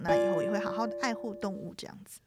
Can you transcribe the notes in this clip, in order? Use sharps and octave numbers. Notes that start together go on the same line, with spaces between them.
F4 D5 G#5